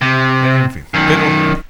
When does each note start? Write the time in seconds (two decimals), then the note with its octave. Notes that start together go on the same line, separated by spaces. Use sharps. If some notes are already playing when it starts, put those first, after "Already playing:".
0.01 C3
0.94 F#2 D#3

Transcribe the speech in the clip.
en fin, pero